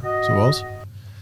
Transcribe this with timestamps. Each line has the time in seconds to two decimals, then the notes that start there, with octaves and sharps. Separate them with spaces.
0.03 F#4 D#5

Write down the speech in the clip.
Zoals?